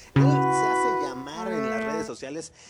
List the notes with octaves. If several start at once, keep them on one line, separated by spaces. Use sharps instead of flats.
C#3 E4 F#4 B4
A3